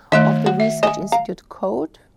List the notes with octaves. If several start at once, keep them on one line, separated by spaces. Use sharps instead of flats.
D#3 A3 D#4 E5
F#4
E5
D#5 E5 G#5
F5 A#5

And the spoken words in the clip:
of the Research Institute Code,